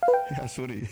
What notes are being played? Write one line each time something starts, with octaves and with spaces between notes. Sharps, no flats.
F5
B4
G5